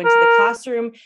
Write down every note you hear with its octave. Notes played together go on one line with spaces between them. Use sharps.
A#4